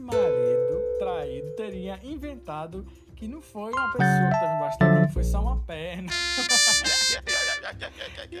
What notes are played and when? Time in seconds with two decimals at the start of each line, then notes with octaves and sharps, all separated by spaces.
0.12 A4 B4 C5
3.73 C6 F6
3.99 C#3 F#3 F#5 G6 A6
4.31 E5 A5
4.81 D3 F3 F#3 E5 A6
5.16 A#1
6.10 F4
6.49 D5
6.84 C5
7.28 D5